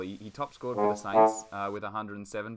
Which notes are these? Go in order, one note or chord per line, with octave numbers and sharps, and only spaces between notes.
G#2
A2